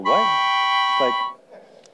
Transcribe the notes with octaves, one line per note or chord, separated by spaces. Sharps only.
G5 B5 C#6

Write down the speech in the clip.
What? It's like,